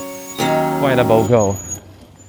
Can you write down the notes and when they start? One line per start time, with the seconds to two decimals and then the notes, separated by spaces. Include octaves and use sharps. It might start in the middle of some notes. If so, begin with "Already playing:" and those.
Already playing: F#3 C#4 C#5
0.39 D#2 D#3 F#3 C#4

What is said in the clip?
Pointable goal.